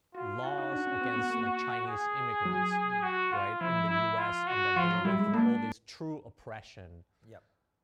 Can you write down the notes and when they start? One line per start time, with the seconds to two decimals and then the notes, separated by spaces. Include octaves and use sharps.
0.15 F4 F#4
0.43 E4 F#4
0.58 D#4
0.72 D4
0.87 C#4
1.01 C4
1.16 B3
1.30 A#3
1.88 G#4
2.45 F#3
3.03 F#4
3.32 F4
3.61 F3 E4
3.89 E4
4.18 F4
4.47 F#4
4.76 F3 F4
4.91 F#3
5.05 G3 E4
5.19 G#3
5.34 A#3 D4